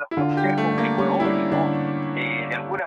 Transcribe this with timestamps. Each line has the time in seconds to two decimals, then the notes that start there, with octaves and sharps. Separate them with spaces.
0.11 E4
0.17 D3 F4
0.37 G4
0.43 G3
0.58 A3
0.72 D4
0.78 A#3
0.97 G3 C#4
1.20 E4
1.25 G3 D4
1.52 D3 D4